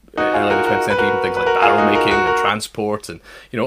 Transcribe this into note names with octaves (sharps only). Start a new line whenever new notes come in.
D#4 F#4
F4 G#4
F#4 A#4
F#4 A#4
B4
F#4 A#4
B4
F#4 A#4
F4 G#4
D#4 F#4
F#4 A#4
F#4 A#4
F#4 A#4